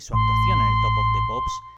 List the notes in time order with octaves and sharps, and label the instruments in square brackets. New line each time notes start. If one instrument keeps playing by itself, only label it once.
[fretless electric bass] A1 [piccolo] C6